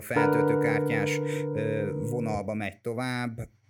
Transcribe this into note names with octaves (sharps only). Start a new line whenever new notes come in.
D3 A#4 B4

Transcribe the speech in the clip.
feltöltőkártyás vonalba megy tovább,